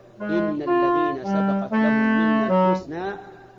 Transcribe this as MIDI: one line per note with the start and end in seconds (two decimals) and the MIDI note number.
0.19 0.48 56
0.67 1.10 65
1.24 1.60 55
1.72 2.44 57
2.49 2.74 54